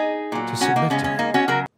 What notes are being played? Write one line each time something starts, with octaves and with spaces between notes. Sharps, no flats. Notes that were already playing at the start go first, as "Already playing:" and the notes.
Already playing: D#4 G#4
A#2 F#3
C#4 F#4
A#3 D#4
C#3 G#3 C#4
C#4
A#3 D#4
C#4 F#4
C#3 F#3 F#4 A#4